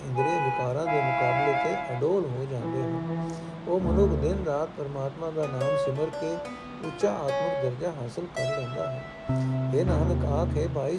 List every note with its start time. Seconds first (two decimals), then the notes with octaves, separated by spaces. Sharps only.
0.15 B4 G#5
0.84 E4 C#5 F5 G#5
2.60 E3
3.80 D2
5.43 B3
5.61 C#5
5.96 A3
6.13 D4
6.45 B3
6.83 F4
7.01 E3
7.28 C#4
8.36 E5
9.29 C3
9.87 D#2